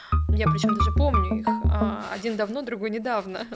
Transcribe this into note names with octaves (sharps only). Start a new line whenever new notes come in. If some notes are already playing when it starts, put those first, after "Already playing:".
D#2 D#6
D#2
D#3 D6
A3
D#6
D#2 D6
D#2
D#2 D6
A3
A3 A#5
D#2
A3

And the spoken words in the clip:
я причем даже помню их. А, Один давно, другой недавно.